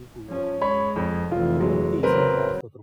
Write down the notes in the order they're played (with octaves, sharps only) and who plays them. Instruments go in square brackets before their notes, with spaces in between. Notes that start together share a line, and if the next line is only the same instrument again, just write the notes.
[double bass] F3 C#4
[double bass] G#3 [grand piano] C#5 B5
[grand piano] F2
[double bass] F1 E3 [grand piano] F4
[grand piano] F#3 G#3
[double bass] C#3 F#3 [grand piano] C4 A#4 B4